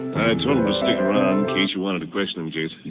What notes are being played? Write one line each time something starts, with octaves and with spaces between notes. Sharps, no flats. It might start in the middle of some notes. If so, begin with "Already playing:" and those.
Already playing: C3 A4
E2
G3 B4
C5
D5
C4 E5
C5
C3 C5
A4
A4
G4